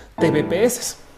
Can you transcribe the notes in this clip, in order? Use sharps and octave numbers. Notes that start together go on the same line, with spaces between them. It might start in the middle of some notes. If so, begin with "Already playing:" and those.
A2 E3 G3 A5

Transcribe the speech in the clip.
TBPS.